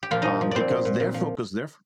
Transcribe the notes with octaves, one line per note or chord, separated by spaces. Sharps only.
G4
A#2 F3 F4
F3 D#4 D#5
F3
A#2 C4 C5 D5
A#2
A#2
A#2
F3